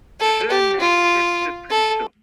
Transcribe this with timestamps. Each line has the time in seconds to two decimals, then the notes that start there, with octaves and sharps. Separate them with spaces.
0.20 A4
0.50 G4
0.80 F4
1.70 A4